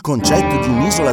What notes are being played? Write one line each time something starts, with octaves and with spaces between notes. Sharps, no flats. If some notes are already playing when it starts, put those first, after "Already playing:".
F1 D#2 D3 G3
G#3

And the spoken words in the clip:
concetto di un'isola